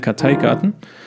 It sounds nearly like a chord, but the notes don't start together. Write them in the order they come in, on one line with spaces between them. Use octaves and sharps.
D#3 E3 F4 G3